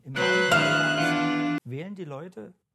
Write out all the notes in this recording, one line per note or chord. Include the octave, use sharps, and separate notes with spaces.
F#3 B4 C5 F#6
D#3 D4 E4 G#4 F5
E3 B3 D4 F4